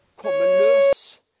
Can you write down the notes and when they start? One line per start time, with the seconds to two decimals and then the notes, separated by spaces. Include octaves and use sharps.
0.25 C#5